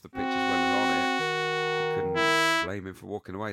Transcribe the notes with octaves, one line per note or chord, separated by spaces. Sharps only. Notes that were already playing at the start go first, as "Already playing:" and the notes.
C4 F#4
D#3
E4